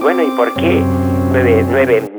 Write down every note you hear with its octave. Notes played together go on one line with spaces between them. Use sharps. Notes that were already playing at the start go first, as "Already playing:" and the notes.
C4 D6
F#2 C3 C4 C#4